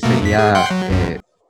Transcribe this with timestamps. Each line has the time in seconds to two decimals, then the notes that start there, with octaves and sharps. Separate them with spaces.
0.03 B2 A3 A#3
0.22 F2 B6
0.39 G#4
0.55 F#5 G5 C6
0.71 F#3
0.90 B1 F#2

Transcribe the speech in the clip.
sería eh,